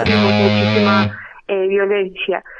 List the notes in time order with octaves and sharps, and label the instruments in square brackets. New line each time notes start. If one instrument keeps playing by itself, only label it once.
[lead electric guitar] F2 G#2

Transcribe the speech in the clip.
sufrimos muchísima eh, violencia.